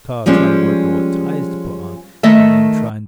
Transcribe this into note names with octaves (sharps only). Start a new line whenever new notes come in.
F3 G3 G#3 C#4
D#3 A3 D#5 E5